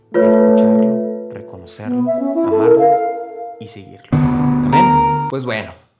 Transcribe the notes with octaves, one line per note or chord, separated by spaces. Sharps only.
A3 F4 B4 C#5
B3
E5
C#4
E4
A4
A#4
F5
D2 D3 B3
A#4